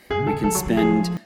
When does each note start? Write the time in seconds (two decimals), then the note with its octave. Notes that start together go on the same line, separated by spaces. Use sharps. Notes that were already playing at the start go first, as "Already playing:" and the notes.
0.10 F#2 G#4
0.21 D3
0.27 A4
0.32 D3
0.44 F3 A4
0.55 F#3
0.66 F#3
0.77 F3 G#4